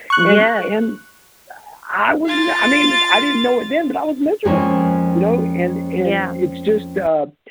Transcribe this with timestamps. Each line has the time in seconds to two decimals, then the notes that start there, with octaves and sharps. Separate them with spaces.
0.10 C#6 F#6
2.25 F4 A6
4.45 F2 G#3 A#3 C4 C#4